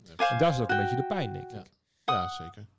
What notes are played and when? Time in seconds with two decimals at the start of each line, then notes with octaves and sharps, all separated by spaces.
0.19 C5 F5 G#5 D6
0.69 F#4 G5
2.08 F#5 D#6